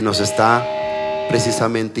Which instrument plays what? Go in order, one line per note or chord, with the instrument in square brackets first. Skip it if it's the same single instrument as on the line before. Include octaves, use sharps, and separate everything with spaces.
[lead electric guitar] G4 D#5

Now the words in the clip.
nos está precisamente